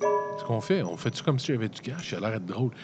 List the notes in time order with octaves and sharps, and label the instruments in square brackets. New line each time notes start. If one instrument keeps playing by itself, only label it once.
[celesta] G#4 D5 D#5 B5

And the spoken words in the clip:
Qu'est-ce qu'on fait? On fait-tu comme si j'avais du cash? Il a l'air d'être drôle.